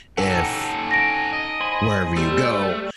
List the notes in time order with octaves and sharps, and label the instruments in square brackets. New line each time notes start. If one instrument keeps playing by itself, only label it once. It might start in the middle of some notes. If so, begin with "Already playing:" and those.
[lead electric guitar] C#4 G4 [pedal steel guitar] D#4 F#5 [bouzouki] A4
[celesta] A#6 D7
[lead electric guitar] D#5
[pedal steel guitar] C5 G#5 B5
[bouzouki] G3 [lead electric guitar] A3